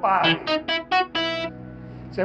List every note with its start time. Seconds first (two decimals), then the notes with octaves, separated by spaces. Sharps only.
0.24 E3
0.47 D#4
0.69 E4
0.92 F#4
1.15 E4